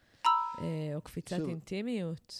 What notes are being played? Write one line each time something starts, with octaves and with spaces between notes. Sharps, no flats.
A#5 B5 E6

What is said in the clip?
אה, או קפיצת שוב, אינטימיות.